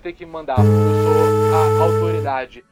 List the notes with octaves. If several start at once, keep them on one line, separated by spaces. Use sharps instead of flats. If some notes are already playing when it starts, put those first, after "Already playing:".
G#2 A4